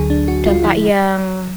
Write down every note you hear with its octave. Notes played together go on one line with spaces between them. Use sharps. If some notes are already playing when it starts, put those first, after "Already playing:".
Already playing: D2 D3 F#3 G#4
D4
F#4
F4
D3 F3 E4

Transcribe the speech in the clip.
dampak yang